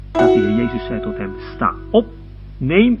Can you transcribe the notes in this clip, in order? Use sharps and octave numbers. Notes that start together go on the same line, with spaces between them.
E4 F#4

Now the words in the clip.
dat de Heer Jezus zei tot hem, sta op, neem